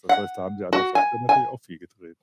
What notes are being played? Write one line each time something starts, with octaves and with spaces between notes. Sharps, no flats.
F#5
F#4
G#5
G#5